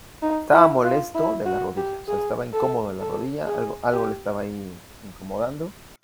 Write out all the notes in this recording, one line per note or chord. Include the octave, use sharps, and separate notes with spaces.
D#4
E4
F4
E4
F#4
G4
G#4
A4
A4
G#4
G4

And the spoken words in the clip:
estaba molesto de la rodilla, o sea, estaba incómodo de la rodilla, algo, algo le estaba ahí incomodando.